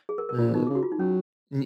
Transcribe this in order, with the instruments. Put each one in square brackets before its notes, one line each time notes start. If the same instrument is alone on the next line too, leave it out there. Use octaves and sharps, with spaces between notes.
[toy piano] G#4
A#4
A#4
[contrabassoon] A#2 [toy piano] F4
[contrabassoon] B2 [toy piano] D#4
[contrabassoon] C#3 [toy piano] G#4
[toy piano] F#4
F4
D#4
[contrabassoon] F#3 [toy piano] C#4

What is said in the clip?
э, ни,